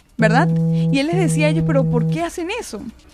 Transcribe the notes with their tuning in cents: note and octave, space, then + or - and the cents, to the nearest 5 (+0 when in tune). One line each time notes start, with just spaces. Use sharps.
E3 -10
E3 -40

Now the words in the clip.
¿verdad? Y él les decía a ellos, pero ¿por qué hacen eso?